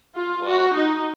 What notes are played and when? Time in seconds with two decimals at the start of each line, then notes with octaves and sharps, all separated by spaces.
0.16 F4
0.46 F#4
0.74 D#4